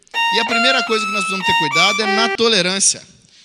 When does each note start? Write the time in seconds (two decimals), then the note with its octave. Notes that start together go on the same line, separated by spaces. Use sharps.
0.14 A#5
0.49 F5
0.89 E6
1.42 A#5
1.73 D6
2.04 G4